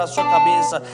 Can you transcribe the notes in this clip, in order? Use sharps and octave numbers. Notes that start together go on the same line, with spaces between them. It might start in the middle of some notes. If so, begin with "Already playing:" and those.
D4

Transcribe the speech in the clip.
a sua cabeça